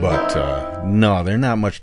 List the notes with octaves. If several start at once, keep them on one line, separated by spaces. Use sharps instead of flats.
C4 D#4 E4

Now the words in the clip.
But uh, no, they're not much.